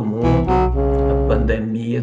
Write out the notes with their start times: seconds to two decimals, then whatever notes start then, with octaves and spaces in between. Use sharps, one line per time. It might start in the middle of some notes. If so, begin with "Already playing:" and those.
0.23 C2 E3
0.47 B1 F#3
0.75 C#3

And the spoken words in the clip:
o mundo a pandemia